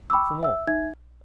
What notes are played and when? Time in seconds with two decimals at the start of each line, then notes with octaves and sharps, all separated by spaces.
0.10 G5 B5 C#6 D6 E6
0.43 E5 E6
0.67 D#4 E5 G#6